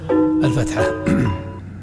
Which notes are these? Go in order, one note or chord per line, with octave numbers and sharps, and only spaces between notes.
D#4 F#4 B4 A5
B5
F#4 A4 C#5 B5
B5